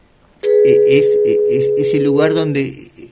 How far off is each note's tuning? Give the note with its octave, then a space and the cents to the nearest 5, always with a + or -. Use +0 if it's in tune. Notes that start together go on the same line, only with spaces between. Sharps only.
G#4 +10 B4 +0